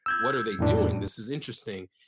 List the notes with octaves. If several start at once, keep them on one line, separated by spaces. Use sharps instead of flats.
E6 G6 G#6
F2 A2 D4